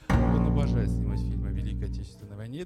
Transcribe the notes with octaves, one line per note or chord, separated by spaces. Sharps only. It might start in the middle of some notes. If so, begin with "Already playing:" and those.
A#1 F#2